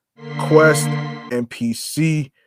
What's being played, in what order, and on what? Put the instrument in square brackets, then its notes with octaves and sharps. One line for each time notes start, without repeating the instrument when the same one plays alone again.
[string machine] D3 A#3 C6 B6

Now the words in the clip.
Quest, and PC.